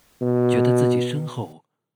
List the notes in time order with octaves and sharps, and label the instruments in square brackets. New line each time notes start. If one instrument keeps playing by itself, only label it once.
[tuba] B2